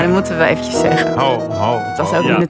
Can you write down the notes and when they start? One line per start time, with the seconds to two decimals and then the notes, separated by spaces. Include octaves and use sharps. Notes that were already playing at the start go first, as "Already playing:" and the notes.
Already playing: E2 B2 G#3 D#5
0.73 E3 A#3 D#4 F#4 A#4 E5
0.87 F#5
1.01 E5
1.17 B4
1.28 C#5
1.38 D#5
1.49 E5
1.73 F#5
1.99 B5
2.23 D#3 F#3 A#3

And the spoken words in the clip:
dat moeten we eventjes zeggen. Ho, ho, Dat was ho. ook Ja. in het